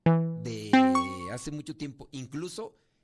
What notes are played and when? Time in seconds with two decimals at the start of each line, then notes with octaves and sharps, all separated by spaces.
0.06 E3
0.73 C4
0.95 C#6